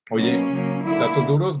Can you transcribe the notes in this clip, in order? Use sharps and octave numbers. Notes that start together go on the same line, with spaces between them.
B2 F#3 A#3 C#4
C#3 F#3 A#3
D3 A#3 E4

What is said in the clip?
Oye, datos duros,